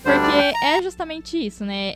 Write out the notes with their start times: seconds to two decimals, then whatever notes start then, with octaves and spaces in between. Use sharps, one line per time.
0.05 D2 D3 G3 D4 C5
0.23 D5
0.38 G5
0.54 A#5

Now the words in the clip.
Porque é justamente isso, né?